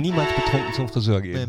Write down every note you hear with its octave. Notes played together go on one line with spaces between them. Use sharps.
E4 F#4 A4 A5 A#5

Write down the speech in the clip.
Niemals betrunken zum Friseur Nee, gehen.